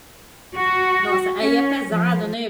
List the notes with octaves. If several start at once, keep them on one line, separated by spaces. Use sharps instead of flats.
F#4
C#4
F3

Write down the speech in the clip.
Nossa, aí é pesado, né?